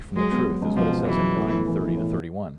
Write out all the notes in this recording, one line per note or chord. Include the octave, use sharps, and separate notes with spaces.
F#3 G#3
B3
B3
C#2
B2 F3
B2
E3 F#3
B3
A2
E3
E3
E3
A2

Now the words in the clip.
from the truth is what it says in 9:30 to 31.